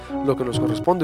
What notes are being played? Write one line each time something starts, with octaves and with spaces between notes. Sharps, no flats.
C#4
G#2 B2 D#4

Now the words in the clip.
lo que nos corresponde.